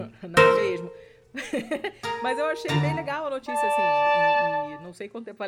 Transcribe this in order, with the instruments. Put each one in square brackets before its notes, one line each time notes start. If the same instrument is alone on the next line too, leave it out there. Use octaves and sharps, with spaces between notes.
[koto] A4 A#4 C5
[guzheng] G#4 A#4 A#5
E2 D3 A#5
[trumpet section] D5 A5